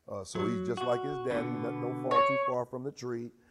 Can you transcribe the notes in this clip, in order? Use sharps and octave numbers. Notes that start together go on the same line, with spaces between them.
F#3
F#4
B2 D3 B3
C#5